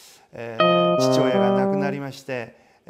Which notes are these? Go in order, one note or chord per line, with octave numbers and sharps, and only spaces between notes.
F3 D#5
C3
G3